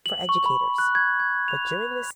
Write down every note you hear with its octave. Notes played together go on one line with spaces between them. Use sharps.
F#7
C#6
B5
F#6
G#6
G#6
F7